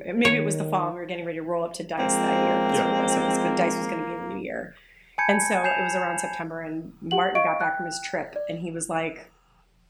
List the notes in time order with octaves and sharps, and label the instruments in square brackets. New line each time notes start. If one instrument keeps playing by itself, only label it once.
[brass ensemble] D#3 [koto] C#5
[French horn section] F3 G#3 [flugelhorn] A#3 [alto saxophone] C4
[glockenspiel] G#5 A5 B5 G6 G#6 C#7
G#5 G6 C7 E7 F7
[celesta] G4 F#5 F#7
D#5 F5 C#6 D7
G5 F#6
D5